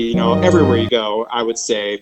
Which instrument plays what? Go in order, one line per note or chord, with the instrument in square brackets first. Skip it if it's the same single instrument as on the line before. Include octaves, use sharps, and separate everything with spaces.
[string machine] G2 D#5 [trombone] D#3 [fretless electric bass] F#3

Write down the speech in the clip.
You know, everywhere you go, I would say.